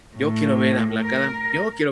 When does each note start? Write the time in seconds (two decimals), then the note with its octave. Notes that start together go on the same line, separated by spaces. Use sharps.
0.16 A2
1.03 A#4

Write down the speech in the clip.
Yo quiero ver a Black Adam, yo quiero